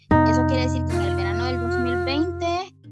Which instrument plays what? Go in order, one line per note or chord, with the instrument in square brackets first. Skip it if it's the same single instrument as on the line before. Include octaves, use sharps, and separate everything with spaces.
[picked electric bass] F2 C3 B3 [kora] D#4
[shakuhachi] F4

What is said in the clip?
eso quiere decir que en el verano del 2020